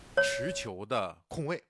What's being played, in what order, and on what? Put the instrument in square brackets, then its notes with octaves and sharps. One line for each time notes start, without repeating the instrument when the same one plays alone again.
[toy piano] C#5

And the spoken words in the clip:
持球的控卫。